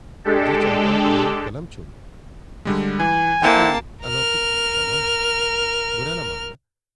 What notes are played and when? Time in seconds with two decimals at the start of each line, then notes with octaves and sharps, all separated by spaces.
0.24 G#3 D4 G4 A4
2.65 D3 G3 G#3
3.00 E3 G#5
3.42 D3 A#3 C4 E4 G5 A5
4.04 A#4 F6